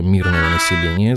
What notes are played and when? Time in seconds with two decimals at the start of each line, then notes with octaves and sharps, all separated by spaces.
0.22 D4
0.32 C#4
0.42 E4